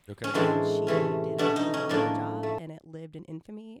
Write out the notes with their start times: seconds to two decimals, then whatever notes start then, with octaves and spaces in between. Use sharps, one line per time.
0.24 C#4
0.34 A2 E3 G#3 C4 D4
0.87 C3 E3 A3 C#4
1.38 B2 F#3 A3 C#4 D4
1.56 D#4
1.74 C#4
1.89 A2 F3 A#3 C#4 D4
2.43 A3